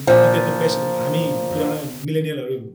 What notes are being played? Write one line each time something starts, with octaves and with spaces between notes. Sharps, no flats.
A#2 F3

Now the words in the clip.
you get the best हामी पुरानो मिलेनियलहरू